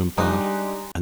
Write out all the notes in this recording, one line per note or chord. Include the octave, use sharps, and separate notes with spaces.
G3 G#3 D4 D#4 G4 C6 F#6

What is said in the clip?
een paar, en